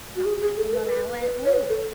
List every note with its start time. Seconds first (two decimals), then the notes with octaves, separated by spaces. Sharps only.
0.16 F#4
0.25 G#4
0.42 G#4
0.57 A4
0.67 A4
0.73 B4
0.84 A4
0.90 B4
1.21 B4
1.45 C#5
1.53 B4
1.69 A4